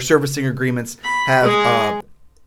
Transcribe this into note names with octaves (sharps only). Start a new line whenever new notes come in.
B5
G#3 G#4